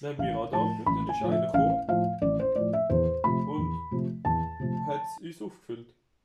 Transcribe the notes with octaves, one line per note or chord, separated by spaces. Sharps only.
A1 F5
A2 F3 A5
A1 B5
G#5
A2 F3
E5
A1 F5
A2 F3 F5
A1 D5
C5
A2 F3 D5
E5
E2 C5
C3 F3 A3 B5
E2
C3 F3 A3
E2 A5
C3 F3 A3